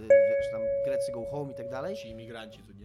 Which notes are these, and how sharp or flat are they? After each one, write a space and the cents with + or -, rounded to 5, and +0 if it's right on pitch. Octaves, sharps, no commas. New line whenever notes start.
C#5 +10